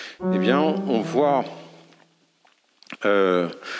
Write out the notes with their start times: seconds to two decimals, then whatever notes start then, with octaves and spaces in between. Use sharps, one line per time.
0.21 F#3
0.60 G3
0.99 E3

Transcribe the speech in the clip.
eh bien, on voit euh,